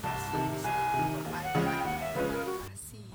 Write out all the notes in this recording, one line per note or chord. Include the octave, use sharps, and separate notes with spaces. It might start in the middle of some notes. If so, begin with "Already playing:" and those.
C2 A5
C3 D#3
C2 G#5
C3
D#3
D#2
F#5
C#3 F3 G#3 C#4
G5
D#2 F#5
E5
C#3 F3 G#3 C#4 B4
A#4
F#4